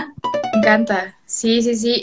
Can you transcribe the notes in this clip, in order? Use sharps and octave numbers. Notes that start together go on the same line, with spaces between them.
B5
D5
F#5
E5
D5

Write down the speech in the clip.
Me encanta. Sí, sí, sí.